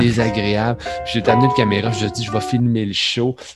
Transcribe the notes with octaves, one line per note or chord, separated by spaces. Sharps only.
D#4 A#4 C5 F5
C5 F5
G#4 A#4 F#5 B5
F4 F#4 F5
D4 F#4